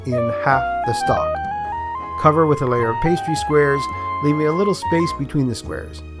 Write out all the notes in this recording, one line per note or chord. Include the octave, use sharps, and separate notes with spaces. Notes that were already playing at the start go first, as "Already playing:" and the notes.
D#5
D5
F5
G#5
G5
D#5
G5
G#5
A#5
C6
C6
A#5
G5
G#5
C6
A#5
C6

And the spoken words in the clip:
in half the stock. Cover with a layer of pastry squares, leaving a little space between the squares.